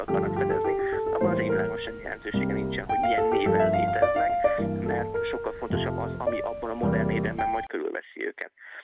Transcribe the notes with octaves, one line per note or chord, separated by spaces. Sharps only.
G2 D3 F3 A3 G4
A4
G4
A4
G4
G4
A4
A4
A2 E3 G3 A#3 C5
A#4
C2 C3 G3 A#3
G5
F5
A4
G4
G2 F3 A#3 A4
E5
F5
F5
D5
F5
F5
D5
G2 E3 A#3
A4
A#4
F2 C3 F3 A3
D5
E2 C3 G3 A#3
G5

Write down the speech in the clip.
akarnak fedezni, abban az évvilágon semmi jelentősége nincsen, hogy milyen néven léteznek, mert sokkal fontosabb az, ami abban a modern édenben majd körülveszi őket.